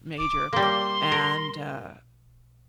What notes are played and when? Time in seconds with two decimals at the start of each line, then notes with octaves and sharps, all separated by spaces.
0.18 D6
0.53 G3 A#3 C6
1.12 A#4